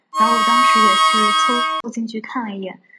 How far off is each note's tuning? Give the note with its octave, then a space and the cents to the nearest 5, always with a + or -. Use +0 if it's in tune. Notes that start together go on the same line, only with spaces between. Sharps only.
D#4 +30 C#6 -15